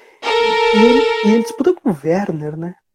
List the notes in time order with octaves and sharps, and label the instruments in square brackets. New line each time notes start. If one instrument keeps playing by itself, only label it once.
[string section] A4 A#4